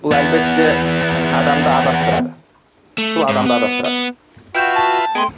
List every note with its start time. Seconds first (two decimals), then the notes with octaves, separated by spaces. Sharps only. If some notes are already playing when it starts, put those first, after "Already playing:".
0.11 E2 B3
2.98 A3
3.29 G#2
3.46 B3
3.86 B3
4.55 F4 F#4 B4 E5 G5 G6 E7
4.76 A5
5.15 A3 B3 G#4 D#5 G5 C6